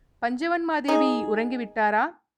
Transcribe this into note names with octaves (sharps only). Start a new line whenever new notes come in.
D#4 G#4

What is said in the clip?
பஞ்சவன்மாதேவி உறங்கிவிட்டாரா?